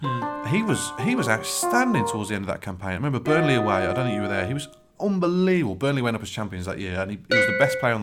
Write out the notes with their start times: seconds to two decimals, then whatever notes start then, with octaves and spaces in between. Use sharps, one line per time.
0.04 C5
0.22 D4
0.69 F#5
0.99 G4
1.17 C#5
1.62 F4
1.94 A#4
3.25 F4 F#4 D#5 F#5 D#6 A6
7.32 C5 F#6 B6 C#7